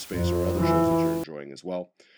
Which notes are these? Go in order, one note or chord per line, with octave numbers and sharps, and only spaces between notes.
F2
E3